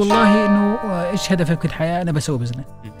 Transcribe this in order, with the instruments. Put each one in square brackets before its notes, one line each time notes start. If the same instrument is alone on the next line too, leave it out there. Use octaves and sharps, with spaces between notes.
[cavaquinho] D#4 G4 D5 D#5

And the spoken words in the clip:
والله إنه إيش هدفك في الحياة؟ أنا بسوي business.